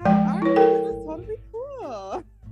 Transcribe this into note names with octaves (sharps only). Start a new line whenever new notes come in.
F3 G#3 D5 G5
E4 C#5
A4 A#4 G5